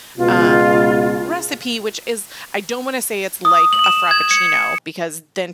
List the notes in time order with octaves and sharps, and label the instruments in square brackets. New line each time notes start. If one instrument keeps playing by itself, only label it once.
[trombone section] C#2 B2 [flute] F4
[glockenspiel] D#6
F#7
E7
G#6
C#7